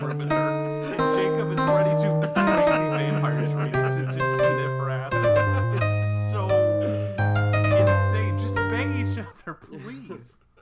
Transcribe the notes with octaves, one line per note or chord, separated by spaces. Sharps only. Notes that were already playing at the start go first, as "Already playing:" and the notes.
Already playing: D3
D#4
D#3 C4
C4
D4
G3 F4
D#4
F3 D4
D#3 D#4
D3
C3 G4
C5
D5
C5
A#2 C5
D5
G#2
C5
G2
A#2
G#2 D#5
D5
G#2 G5
F5
D#5
D#5
D5
G#2
G2 C5
A#4